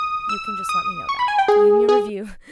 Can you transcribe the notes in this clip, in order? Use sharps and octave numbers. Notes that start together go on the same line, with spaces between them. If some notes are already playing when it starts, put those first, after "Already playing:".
Already playing: D#6
E6
D#6
C#6
B5
G#5
G5
G#4
G#4